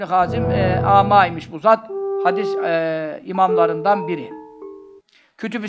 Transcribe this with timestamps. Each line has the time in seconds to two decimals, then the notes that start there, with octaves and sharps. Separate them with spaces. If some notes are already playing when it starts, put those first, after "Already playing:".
0.22 F#1 B2 E3 A3 B3
1.91 G4
3.35 A5
3.48 A4
3.95 A#5
4.31 D#4
4.62 G4